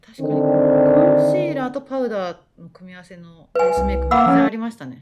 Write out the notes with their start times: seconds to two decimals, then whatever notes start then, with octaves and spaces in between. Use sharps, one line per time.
0.20 D3 D#3 C4
3.55 B4 G#5
3.77 C2
4.11 A#3 F#5 B5 E6
4.26 F3 C#4